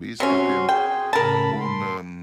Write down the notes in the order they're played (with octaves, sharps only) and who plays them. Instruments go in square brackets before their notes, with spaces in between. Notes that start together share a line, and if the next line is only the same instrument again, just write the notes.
[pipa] C3 C#4 [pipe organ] F#4 C6
[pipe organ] G#4 [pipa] G5
[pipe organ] A2 C#3 B5 [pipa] A#4 A5
[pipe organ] C6